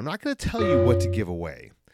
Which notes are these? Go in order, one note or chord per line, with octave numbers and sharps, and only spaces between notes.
F#2 F4 C#5